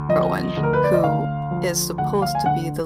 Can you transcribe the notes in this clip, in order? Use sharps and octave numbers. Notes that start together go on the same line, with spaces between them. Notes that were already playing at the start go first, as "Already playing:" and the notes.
Already playing: D2
F3 D#5
D2
A#4
B4
D5
D#5
D2 F5
F3
D2 F#5
F5
G#5
D3 F#5